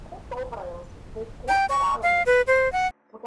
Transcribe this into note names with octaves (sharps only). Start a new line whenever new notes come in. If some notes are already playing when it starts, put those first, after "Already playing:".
G5
C#6
F5
B4
C5
F#5